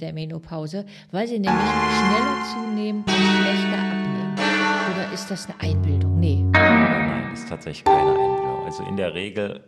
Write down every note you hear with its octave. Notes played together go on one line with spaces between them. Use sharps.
D#2 A3 F#4 G#5 A5 C6 F6
G3 A3 D#4 F#4
G2 A3 D4
F#2
F#3 A#3 D#4
E3 G3 A#3
G4 A5